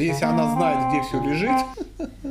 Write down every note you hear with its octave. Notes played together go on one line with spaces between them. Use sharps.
C#3
A#3
C4
A#2
C4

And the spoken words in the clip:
Если она знает, где все лежит,